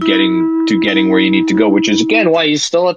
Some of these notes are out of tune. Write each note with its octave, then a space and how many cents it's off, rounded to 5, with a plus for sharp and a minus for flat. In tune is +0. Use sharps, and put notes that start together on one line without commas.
E4 -25
E4 -40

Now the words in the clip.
getting to getting where you need to go, which is again why he's still at